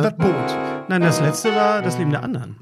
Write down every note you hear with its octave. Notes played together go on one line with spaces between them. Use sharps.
D3 C4 E4 F#4 G#4 A#4
E3 F#3 G#3 A#3 D#4
A4 F#5
B2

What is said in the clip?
das Boot. Nein, das letzte war das Leben der anderen.